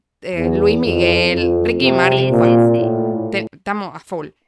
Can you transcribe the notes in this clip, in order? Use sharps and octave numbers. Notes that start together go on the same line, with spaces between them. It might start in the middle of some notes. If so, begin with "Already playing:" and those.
E2
F2
F2
C3
A#2
A2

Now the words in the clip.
eh, Luis Miguel, Ricky Martin. Sí, sí, sí. te- estamos a full.